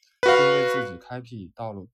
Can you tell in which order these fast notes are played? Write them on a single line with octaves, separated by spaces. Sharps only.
B4 F#4 F5